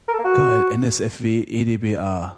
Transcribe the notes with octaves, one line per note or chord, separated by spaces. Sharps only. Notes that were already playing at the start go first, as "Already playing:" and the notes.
A#4
A4
A#3
F#4